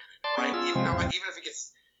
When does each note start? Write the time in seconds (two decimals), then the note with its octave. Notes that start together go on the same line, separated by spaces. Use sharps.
0.24 D5 A5 C6
0.38 B3 C#4 G#4
0.54 F4 E6
0.75 C3 F3 G#3 C4
0.92 E2 G#2 F3 C4